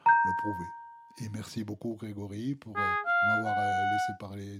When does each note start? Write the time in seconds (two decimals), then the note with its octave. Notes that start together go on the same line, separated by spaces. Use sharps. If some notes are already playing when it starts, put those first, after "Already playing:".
0.06 A#5 G6
2.76 G#4
3.06 F5
3.46 F#5